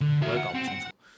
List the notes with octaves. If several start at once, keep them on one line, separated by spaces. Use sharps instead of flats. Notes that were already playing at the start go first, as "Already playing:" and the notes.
D3
F#4 E5
F#5
C4
F#5